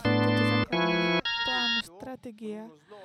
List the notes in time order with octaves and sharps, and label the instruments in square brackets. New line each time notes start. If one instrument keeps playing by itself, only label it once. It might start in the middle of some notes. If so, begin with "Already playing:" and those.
[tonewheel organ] A2 B3 D4 A5 C6
F3 E4 B4 G#5 C#6
A#5 F6 G#6